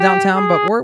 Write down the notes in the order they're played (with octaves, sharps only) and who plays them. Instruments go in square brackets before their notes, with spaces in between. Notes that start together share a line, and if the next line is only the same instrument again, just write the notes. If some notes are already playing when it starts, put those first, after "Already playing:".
Already playing: [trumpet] G4
G#4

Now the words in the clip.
downtown, but we're